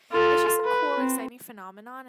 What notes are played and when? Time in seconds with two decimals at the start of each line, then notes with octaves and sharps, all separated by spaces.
0.12 F4 A4
0.64 B4
0.97 C4